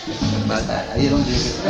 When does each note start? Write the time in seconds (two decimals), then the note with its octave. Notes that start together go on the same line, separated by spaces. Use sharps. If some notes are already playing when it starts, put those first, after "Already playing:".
0.21 G#2 D#3 G#3 A3 C#4
0.59 F#3
0.97 G#2 D#3 E3 A3 C#4
1.16 E3
1.35 D#3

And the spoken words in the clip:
¿vale? Ah, Ahí es donde yo quiero.